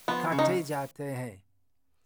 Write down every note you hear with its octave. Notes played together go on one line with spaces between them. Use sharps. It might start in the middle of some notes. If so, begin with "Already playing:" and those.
F3 B3
C#3
D#4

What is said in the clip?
काटे जाते हैं।